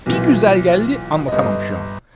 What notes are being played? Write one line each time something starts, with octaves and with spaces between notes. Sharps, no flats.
B1 A#2 E3
G1 D#5